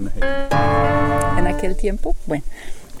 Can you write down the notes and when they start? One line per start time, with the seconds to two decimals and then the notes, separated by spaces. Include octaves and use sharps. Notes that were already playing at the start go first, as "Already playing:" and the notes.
0.22 C#4 G#6
0.51 F#1 A2 D3 A4 F5 G#5 C#6
0.84 D4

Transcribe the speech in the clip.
Ah, Haven. En aquel tiempo, bueno.